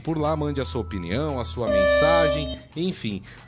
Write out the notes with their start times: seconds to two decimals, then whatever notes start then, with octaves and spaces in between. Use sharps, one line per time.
0.20 E2
1.67 C#2 C4 D5 D#5